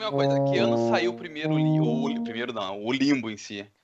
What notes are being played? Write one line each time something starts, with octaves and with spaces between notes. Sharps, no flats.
C#3
A#2
D#3
A#3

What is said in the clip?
uma coisa. Que ano saiu o primeiro, o, o primeiro não, o Limbo em si?